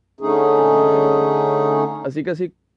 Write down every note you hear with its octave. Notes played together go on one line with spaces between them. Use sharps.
D3 A3 C#4 D#4 G#4